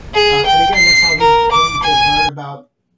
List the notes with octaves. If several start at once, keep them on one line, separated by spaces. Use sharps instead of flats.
G#4
G5
C7
A#4
D6
G#5